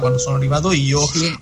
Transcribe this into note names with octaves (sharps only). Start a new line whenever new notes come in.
B4